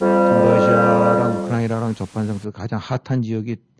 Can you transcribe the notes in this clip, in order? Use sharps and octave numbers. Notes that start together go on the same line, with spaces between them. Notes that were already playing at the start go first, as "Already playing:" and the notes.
F2 G3